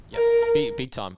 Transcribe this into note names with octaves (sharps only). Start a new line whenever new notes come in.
A#4